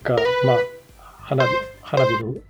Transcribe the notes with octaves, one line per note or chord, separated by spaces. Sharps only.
A#4
B4
C5
C5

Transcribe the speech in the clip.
が、まあ、花火、花火の、